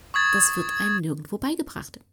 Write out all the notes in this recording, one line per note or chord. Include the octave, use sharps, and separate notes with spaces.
C#6 D#6 G#6 A6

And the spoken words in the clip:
das wird einem nirgendwo beigebracht.